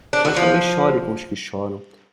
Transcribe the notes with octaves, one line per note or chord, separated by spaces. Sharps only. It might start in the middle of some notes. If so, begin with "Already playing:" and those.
D4
F#3
F3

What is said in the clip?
mas também chore com os que choram.